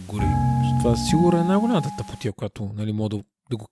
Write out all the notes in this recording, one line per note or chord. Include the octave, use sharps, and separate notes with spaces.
C2 F2 B2 A#3 D4 G#5
F#3 G3 G#5